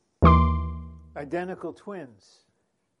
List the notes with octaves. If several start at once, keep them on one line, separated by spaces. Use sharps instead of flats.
D#2 E3 C6 D6